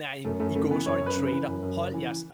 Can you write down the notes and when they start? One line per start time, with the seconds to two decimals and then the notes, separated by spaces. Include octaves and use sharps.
0.25 F#2 A3
0.40 F#2 A3
0.55 C#3 A3
0.71 E3 B3
0.86 F#2 C#5
1.01 F#2
1.06 B4
1.17 C#3
1.27 E3 B4
1.47 F#2
1.62 F#2
1.78 C#3
1.94 E3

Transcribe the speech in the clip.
er en i gåsøjne trader. Hold jeres